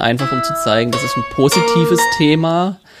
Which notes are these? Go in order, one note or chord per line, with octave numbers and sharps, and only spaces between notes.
E4
C#5
A#3 A#4 D6
A#5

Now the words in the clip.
Einfach um zu zeigen, das ist ein positives Thema,